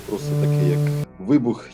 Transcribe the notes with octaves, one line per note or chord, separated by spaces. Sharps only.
D3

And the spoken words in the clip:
просто такий, як вибух,